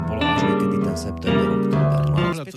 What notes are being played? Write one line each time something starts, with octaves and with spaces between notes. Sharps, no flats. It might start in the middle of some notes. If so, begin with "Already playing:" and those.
Already playing: E2
D4
C#3 G3 A#3
E2
C#3 G3 A#3
D2
F3